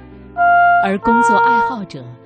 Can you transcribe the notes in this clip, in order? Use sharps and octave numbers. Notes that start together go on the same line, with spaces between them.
F5
A#4